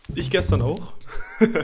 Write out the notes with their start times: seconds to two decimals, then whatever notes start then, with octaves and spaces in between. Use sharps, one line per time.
0.09 C#3
0.19 C3
0.39 F2
0.48 G2
0.59 A#2
0.68 F3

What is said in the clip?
ich gestern auch.